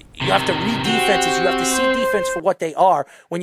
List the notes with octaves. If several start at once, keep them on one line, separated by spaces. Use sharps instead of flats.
C3 D#3
C4 F#4 G4
C5